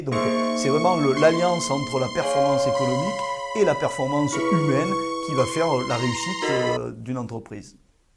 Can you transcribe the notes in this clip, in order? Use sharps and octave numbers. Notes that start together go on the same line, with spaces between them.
A#3 D#4 G#4 C5 E5 C#6
C#6
C6
G#4 C#5 F5 G#5
B5
E4 G#4 B4 C#6
C#6
C6
A#5
D#4 F#4 A#4 D#5 B5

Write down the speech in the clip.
Donc c'est vraiment l'alliance entre la performance économique et la performance humaine qui va faire la réussite euh, d'une entreprise.